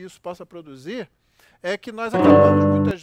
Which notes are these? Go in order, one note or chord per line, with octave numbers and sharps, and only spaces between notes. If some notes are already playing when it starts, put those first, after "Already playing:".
F#3
G#2
G2
D3